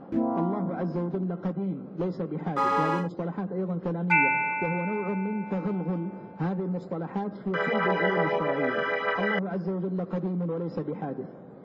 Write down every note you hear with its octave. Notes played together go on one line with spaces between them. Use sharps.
A#3 C4 E4
C#4 A4 G#5 B5 D#6
A5 F#6 C7 D7 E7
G#4 B4 D5 E5 G5 B5